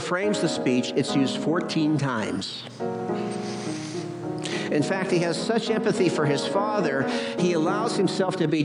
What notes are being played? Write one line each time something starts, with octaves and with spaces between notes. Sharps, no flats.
D#4
C#4
B3
A#3 C#4
G#3 B3
F#3 A#3
F#3
F3 G#3
D#3
F3
D#3 F#3
F3 G#3
B3 D#4
A#3 C#4
G#3 B3
G#3 B3
A#3 C#4
D#4
A#3 C#4
C#4
B3 D#4
A#3 C#4
B3
A#3 C#4
F3 G#3
D#3 F#3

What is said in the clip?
frames the speech, it's used 14 times. In fact, he has such empathy for his father, he allows himself to be